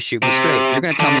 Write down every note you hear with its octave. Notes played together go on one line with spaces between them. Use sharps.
C3
D3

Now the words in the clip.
shoot me straight. You're going to tell me